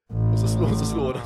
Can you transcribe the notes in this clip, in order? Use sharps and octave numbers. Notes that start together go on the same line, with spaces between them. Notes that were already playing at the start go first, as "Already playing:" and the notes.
A1 A2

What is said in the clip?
Och så slår, så slår de Ah.